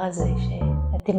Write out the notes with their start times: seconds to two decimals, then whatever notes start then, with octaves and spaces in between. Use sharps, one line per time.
0.20 B1
0.61 D2